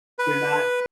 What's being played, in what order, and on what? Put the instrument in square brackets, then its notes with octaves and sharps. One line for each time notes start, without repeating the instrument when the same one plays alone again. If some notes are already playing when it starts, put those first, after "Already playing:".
[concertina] B4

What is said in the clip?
you're not